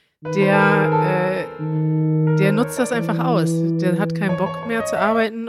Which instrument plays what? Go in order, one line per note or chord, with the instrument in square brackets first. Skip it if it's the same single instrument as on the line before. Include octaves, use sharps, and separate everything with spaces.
[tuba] D#3 [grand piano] B4
[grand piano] C5
A4
A#4
G#4
A4
[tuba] D#3
[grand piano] A#4
C5
C#5
D5
[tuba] E3
[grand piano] C#5
C#5
C#5
D#5
E5